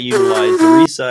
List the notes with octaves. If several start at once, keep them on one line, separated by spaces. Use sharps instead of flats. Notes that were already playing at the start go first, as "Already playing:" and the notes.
A4
G4
G4
F#4
E4